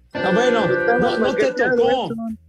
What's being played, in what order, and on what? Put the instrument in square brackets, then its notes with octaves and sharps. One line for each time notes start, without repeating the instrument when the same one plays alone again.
[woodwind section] F3 G3 G4 [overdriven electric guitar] D4 [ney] B4